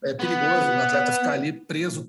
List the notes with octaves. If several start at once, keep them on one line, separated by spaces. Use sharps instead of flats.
B3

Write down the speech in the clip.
É perigoso o atleta ficar ali preso